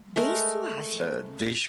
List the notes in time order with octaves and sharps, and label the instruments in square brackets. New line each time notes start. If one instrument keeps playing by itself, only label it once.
[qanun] G#3 A3 A#4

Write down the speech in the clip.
bem suave. Ah, deixe